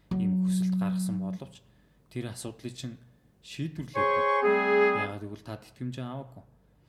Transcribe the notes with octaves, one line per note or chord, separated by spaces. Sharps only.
F#3
G#4 C5 C#5 G#5 C6 C#6
G3 A3 C4 G#4